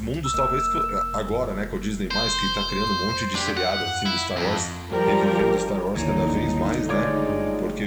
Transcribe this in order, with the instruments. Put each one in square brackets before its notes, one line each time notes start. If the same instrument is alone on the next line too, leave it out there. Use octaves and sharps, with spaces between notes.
[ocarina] E6
[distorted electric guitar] C5
D4 G4
F#5
E4
F2
[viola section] F3 G3 G4 A#4 A#5
[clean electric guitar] D#2 E3 [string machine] D3 D#4 [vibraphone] A#3 C#5 A#5
[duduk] G#3 [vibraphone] A3 G#4 [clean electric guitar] F4 C#5 D5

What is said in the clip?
mundos, talvez agora, né, com o Disney, que tá criando um monte de seriado assim do Star Wars, revivendo Star Wars cada vez mais, né? Porque